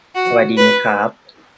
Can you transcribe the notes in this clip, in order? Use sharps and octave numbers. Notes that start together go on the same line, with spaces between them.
F#4
B4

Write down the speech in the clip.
สวัสดีไหมครับ